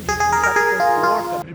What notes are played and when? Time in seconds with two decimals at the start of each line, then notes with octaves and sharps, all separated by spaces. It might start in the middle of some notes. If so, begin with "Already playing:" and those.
0.09 G#4
0.20 G#4
0.32 A#4
0.43 A#4
0.56 G#4
0.80 F4
1.03 F4